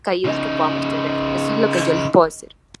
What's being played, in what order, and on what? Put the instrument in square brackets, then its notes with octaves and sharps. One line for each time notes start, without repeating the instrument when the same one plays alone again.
[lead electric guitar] C#3 D#4